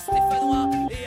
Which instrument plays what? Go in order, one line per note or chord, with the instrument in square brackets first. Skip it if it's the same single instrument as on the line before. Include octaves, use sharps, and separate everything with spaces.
[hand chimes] G4 G5
C#4